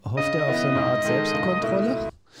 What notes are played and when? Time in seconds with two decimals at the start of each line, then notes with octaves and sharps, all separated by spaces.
0.17 C#3 D#5
0.46 E3 B3 E4
0.75 G#2
1.04 D#3 G#3 D#4 A4
1.33 C#2
1.61 B2 A3 E4